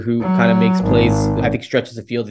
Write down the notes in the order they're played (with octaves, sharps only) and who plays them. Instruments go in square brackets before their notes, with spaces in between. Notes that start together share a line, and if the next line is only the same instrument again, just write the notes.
[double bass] F#3
G#1